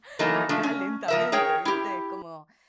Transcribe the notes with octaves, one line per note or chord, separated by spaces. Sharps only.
E3 F#3 A3 A#3 D#4
F3 A3 D4
C#4
F3 A#4 E5
G#4 A#4 C#5 G5
E4 G4